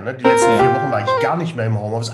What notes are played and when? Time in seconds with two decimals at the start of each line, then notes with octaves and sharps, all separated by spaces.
0.25 C4 A#4
0.42 F4
0.59 G4
1.07 C5
1.17 A#4